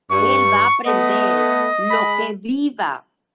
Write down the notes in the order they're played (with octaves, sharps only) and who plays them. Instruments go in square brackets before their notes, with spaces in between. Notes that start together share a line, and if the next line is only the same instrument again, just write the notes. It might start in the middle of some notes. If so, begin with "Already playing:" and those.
[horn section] G2 [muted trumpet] C#6
[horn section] A3 B3 [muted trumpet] D#5
[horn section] G#3 B5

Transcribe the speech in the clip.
él va a aprender lo que viva,